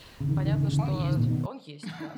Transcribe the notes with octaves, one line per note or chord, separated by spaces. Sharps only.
C#3
D#3
C#3
D#3
C#3
D#3
C#3
D#3
C#3
D#3
C#3
D#3
A#2 C#3
B2 D#3